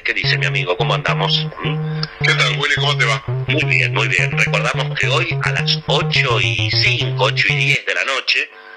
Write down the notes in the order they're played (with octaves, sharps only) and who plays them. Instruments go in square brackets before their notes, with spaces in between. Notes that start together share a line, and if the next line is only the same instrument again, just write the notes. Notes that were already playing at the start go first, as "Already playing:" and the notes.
[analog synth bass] C#3
D3
D#3
D#3
D3
C#3
B2
C3
C3
C#3
C3
B2
C3
C#3
D#3
D#3
D3
C3
C#3
C#3
D#3
D#3
D#3
C#3
B2
A#2
A2
A#2
B2
C3
D3
C#3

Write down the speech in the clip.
¿Qué dice mi amigo? ¿Cómo andamos? ¿Qué tal, Willy? ¿Cómo te va? Muy bien, muy bien. Recordamos que hoy a las 8 y 5, 8 y 10 de la noche